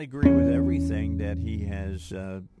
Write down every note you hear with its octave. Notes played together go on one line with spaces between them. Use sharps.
E2 C#4